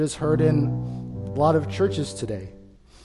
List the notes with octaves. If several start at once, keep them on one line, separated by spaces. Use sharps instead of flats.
B1
G2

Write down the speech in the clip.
is heard in a lot of churches today.